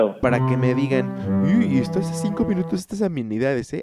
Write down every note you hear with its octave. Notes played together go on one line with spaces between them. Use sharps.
C3
G3
G2
E3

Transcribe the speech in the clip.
para que me digan, uy, estás a cinco minutos estas amenidades, ¿eh?